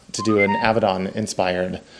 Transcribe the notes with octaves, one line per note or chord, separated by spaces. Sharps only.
C6
D#6
C7
A#5